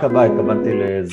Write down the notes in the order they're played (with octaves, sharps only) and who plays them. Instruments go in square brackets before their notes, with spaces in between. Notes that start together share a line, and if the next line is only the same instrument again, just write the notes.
[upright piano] B3 [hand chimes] F4
[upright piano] G#3
B3
B3
[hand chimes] F#4